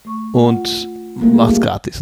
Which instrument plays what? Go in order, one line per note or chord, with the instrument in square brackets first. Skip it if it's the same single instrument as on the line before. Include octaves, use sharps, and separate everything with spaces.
[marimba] A3 C#6
F4 F#5
[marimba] G3 E4 F#4 [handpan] A3 A#3
[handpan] G3 [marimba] G#4